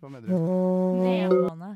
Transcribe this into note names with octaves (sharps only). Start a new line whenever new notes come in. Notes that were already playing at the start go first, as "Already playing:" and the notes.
F#3
E3
F#3
F#4